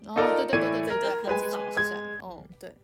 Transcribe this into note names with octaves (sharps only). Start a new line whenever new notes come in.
D#4 F4 A4 A#4 D5
A2 E3 A3 D5 G#6 D#7
A#4
G#3 B4 G#5
G#3 G#6